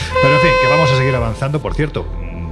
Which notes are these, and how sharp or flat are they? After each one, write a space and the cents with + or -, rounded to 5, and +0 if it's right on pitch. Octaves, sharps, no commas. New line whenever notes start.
C5 -30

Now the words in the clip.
Pero en fin, que vamos a seguir avanzando. Por cierto, mm,